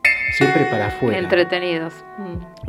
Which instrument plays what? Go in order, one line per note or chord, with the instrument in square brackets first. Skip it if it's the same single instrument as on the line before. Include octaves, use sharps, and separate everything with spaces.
[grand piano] A6 C7 C#7 D#7 E7
F#4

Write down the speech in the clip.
siempre para afuera. Entretenidos. Mm.